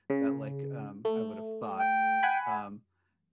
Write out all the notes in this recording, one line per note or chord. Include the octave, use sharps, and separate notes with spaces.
C#3
A3
G5
F#5 G#5 B5